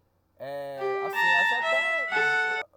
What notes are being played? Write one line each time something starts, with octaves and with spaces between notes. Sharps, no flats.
G4
A5 A#5
E5
A4 F#5